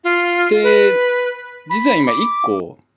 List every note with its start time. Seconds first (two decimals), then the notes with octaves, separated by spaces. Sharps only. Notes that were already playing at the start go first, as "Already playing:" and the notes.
0.04 F4
0.63 B4
1.70 B5
2.07 D6